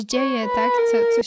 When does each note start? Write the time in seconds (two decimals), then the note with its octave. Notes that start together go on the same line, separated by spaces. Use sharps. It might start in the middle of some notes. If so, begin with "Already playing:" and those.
0.13 C#5
0.45 B4
0.78 A#4